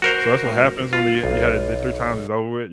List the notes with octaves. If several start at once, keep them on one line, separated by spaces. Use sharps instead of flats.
F#4 A#4 C5
F4
B1